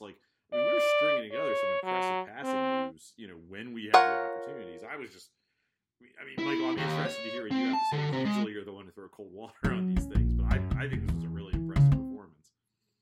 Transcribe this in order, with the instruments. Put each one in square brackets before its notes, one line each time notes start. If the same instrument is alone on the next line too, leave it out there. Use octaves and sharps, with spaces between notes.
[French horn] D5
C#5
F#3
C4
[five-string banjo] F4 A#4 C#5 F#5
[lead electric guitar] E4
D#2
C#5
C4
A5
D3
C3
G#3
[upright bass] F#3
C#4
A#1
F#2
C3
F1
E2
E3
C#3
C4